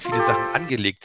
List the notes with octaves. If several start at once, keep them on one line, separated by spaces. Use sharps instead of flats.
F4
A4
G4
C5